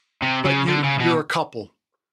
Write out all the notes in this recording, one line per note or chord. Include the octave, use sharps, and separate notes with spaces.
C3
C#3
D3
C#3
B2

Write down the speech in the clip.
but you, you're a couple.